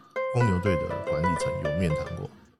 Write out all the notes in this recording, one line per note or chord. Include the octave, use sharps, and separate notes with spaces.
C5
B4
C5
E4 B4 D5
C5
B4
D5
C5
D5
C5
D5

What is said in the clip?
公牛队的管理层有面谈过